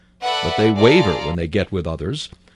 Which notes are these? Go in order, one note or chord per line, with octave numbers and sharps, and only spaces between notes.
A4 B4 D5 E5 F#5
F4 G#4 A4 D5 A#5